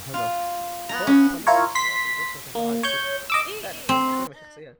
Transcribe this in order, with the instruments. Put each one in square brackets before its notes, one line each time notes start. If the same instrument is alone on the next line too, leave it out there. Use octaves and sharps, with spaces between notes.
[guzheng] F4
A#5
C#4
[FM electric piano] E4 F4 A#4 C#5
C6 B6
A#3
C#5 C#6 G6
D#5 D6 E6
[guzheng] C4